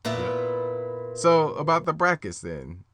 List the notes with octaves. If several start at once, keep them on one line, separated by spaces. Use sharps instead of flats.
A#2 B3 E4 F4